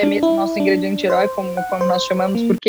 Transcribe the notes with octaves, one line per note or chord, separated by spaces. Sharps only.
D4
E4
D4
C5
F#5
C5
A#3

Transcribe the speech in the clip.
é mesmo nosso ingrediente herói, como, como nós chamamos, porque